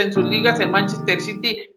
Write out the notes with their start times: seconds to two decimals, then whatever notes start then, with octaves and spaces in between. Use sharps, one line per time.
0.15 A#2 D3 F3 A#3 D#4
0.47 D#3
0.54 D3
0.62 C3 D#3
0.78 C3 D#3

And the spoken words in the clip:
en sus ligas, el Manchester City